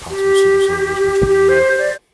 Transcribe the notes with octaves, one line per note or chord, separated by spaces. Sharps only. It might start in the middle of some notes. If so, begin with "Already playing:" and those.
G4
G4
C5
D5